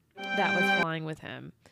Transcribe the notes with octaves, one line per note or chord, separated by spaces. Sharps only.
G3 C4 G5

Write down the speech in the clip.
that was flying with him.